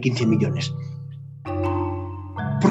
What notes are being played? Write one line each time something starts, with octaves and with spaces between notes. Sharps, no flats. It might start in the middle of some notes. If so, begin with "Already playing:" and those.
G#2 C#3 E3
F#2 D#4 F4 C#5 G5 D6
D4 F4 G5 A5 A#5 C6
A2 C#3 F#3 G#3